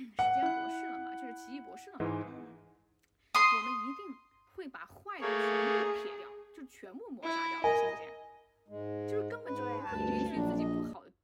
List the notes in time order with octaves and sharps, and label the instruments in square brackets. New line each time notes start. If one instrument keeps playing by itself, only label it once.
[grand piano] F#5
[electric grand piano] E4 F#6
G#2 E3 G#3
[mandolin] C6 D#6
[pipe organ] A3 A#3 C#5 [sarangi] G#4
[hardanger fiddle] E4
[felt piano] A#4 G#5 [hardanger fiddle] D#5
[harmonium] G#2 G#3
G#2 B4
D2 G2 A5
[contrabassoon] A#1 [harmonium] F#3 D4
[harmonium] D#5